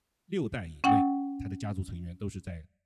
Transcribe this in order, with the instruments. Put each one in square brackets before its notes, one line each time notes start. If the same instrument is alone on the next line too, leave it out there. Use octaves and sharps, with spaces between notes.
[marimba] C#4 F#5 G5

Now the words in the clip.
六代以内，他的家族成员都是在